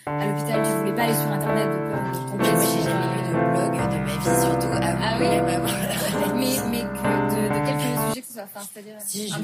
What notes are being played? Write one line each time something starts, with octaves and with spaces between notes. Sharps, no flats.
D3
A3 E4
D3
A3 E4
C3
E3 A3 C4 F4
C3
E3 A3 C4 F4
C2
C3 E3 B3 F4
C2
C3 E3 B3 F4
C2
C3 G#3 D4
C2
C3 G#3 D4
D3
A3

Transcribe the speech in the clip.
à l'hôpital, tu voulais pas aller sur internet de peur de tomber moi, sur. Moi, j'ai jamais euh... lu de blog de ma vie, surtout avant ah, oui même avant. mais mais que de, de quelques sujets que ce soit, enfin c'est-à-dire si un je